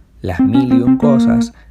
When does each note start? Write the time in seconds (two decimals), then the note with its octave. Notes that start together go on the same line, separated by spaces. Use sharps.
0.39 C4
0.55 C#4
0.71 C4
0.87 C4
1.02 A#3